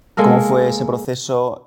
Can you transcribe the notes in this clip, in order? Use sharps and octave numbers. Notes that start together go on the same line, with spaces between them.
G#3 A#3 A4 A#4